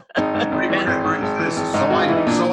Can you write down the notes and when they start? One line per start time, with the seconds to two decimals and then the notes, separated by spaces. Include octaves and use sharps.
0.17 G#1 D#4
0.35 G#2
0.52 G#1
0.70 E3
0.87 G#1
1.04 G#2
1.22 G#1
1.39 E3
1.57 G#1
1.74 G#2 D#4
1.90 G#1 F#4
1.99 F4
2.08 E3 E4
2.17 D#4
2.27 A#2 D4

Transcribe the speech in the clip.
Ray Bradbury says, "So I, so